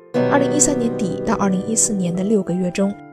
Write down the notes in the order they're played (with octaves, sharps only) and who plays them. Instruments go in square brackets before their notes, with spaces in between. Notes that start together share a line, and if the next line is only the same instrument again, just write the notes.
[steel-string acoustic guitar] B2 D#3 F#3 G3 B3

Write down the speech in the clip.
二零一三年底到二零一四年的六个月中，